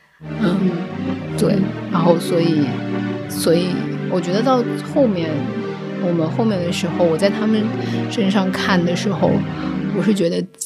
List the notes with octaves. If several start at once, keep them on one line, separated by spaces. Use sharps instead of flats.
D#2 D#3 A3 D4 G4
D#3 F#3 A#3 F#4
G2 F#3 C4 G4
D#2 D#3 G3 A#3
A#2 A3 D#4
D3 G3 C4 F#4
D3 G3 D4 F#4
A#2 G3 A#3 D4 F#4
A#2 G3 D4 F#4
G2 D3 F#3
D3 A3 D4 G4
D3 G3 C4
D#3 G3 C4 F#4
D3 G3 D4
F#2 D#3 F#3
A#2 A3 C4 G4
D#3 G3 D4 G4
D#3 G3 C4
C3 F#3 A#3
G2 D#3 G3
G2 F#3 A3 D#4 F#4
D3 A3 D4 G4
A#2 G3 C4 F#4
A#2 F#3 A#3 D#4 F#4
C3 G3 C4
F#2 F#3 C4 G4
C3 F#3 A#3
G2 D#3 G3 C4 D#4
D#2 D#3 F#3 C4 F#4
D#3 G3 D4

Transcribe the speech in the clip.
嗯，嗯对。嗯然后所以所以我觉得到后面我们后面的时候，我在他们身上看的时候，我是觉得